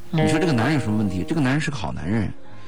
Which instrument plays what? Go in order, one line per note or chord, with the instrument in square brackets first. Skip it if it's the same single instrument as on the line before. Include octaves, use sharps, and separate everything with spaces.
[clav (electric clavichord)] D#3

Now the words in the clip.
嗯你说这个男人有什么问题？这个男人是个好男人，